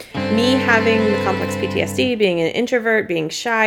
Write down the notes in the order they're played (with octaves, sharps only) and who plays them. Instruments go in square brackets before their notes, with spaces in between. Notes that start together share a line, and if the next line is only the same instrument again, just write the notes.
[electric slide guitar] G2 C#3 [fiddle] C4 C5 [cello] A4 B4